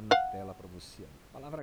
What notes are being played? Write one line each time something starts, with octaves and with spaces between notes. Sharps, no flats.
F5 F#5